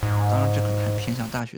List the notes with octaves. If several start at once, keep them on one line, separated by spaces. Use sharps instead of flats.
G#2